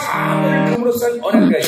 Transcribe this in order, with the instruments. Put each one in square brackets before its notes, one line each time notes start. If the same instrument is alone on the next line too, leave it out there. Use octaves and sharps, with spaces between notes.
[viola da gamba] D#3 G3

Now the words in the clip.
嗯，